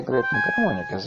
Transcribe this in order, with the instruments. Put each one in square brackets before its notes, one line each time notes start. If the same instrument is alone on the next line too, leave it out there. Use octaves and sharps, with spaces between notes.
[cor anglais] C5
G5
G#5